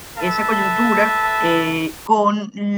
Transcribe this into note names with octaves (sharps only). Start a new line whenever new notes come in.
A4 B4 E5 A5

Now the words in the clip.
esa coyuntura eh, con